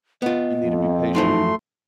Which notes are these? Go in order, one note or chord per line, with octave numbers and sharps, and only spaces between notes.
B3 F4 D#5
F2
F#2 E3 F3 A3 D#4 C6